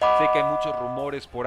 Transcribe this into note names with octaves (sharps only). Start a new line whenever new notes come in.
D#5 F#5 B5 D6